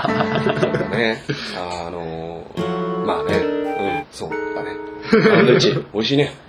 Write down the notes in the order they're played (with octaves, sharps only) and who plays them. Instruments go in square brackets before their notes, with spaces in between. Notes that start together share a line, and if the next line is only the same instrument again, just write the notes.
[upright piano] G2 A3 E5
[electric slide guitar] F3 F#3 [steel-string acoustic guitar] E4 F5 F#5 [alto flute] A4 [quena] C#6
[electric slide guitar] F#3 [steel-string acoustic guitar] D#4 A#4
[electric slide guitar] D4
[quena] G5
[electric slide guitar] D3 G#4 A4
[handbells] D#4 G#4 A4 A#5 F#6 C#7